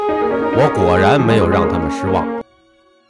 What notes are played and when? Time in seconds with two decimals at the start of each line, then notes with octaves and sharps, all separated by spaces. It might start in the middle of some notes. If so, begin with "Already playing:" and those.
Already playing: G#4
0.09 D#4
0.22 A#3
0.30 C#4 A#4
0.42 D#4
0.53 D#4
0.64 C#4
0.75 A#3 G#4
0.97 G#3
1.19 F3 C#4
1.30 G#3
1.41 G#3
1.52 G#3
1.63 A#3
2.07 A#3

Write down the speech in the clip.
我果然没有让他们失望，